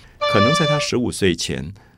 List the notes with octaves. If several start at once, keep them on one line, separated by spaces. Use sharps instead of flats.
D5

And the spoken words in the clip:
可能在他十五岁前